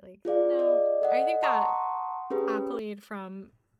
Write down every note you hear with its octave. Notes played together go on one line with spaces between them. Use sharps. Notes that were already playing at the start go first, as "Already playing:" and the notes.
F4 G#4 D5 F5
D5 D#5
A4 D#5 F#5
F#5 A5 A#5 C6 C#6 D#6
C#4 G4 G#4 B4